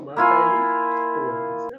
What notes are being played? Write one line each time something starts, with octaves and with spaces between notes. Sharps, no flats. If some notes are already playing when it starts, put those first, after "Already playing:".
A#3 E4 F4 G#5